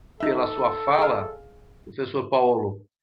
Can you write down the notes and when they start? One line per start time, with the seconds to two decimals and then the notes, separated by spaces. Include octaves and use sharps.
0.20 D#4 A4 E5
0.99 G#4 F5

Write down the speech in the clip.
pela sua fala, professor Paulo.